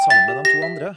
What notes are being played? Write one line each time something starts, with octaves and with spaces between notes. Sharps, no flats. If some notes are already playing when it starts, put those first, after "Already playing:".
Already playing: G5
E5 A6
G4
G4 A#6
E5